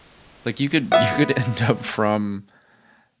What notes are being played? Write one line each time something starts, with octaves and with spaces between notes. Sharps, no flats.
B3 E5 F#5